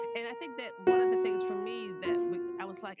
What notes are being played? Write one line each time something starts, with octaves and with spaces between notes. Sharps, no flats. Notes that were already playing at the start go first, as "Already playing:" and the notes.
Already playing: A#4
F#4
F4